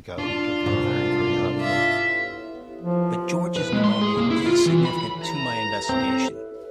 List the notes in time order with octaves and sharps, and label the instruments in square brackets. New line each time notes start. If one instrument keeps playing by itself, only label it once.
[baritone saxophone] D4 [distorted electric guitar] F4
[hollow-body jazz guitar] C2 G#2
[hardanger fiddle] F4 E5
[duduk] F3
[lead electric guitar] B4
G#3
C6
G#4
A#3
E4
F4
E3
B5
[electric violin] A#5
[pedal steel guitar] C4